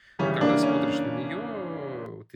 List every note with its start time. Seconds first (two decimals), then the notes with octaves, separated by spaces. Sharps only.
0.19 C#3 E3 G3 C#4
0.41 A#3 D4
0.63 C#4